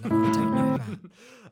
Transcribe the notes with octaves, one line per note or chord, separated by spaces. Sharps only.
A2 E4
A2
C4